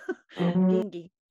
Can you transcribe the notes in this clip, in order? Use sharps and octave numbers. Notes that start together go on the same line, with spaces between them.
F3
F#3